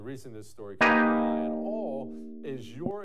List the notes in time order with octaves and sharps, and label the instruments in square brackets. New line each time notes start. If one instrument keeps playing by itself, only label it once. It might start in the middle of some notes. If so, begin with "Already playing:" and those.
[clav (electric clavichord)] A#3 D#4 G4 B4 G#5 A#5